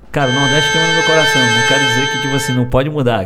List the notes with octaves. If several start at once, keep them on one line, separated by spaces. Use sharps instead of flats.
A4 G6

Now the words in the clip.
Cara, o Nordeste queima no meu coração. Não quero dizer que, tipo assim, não pode mudar.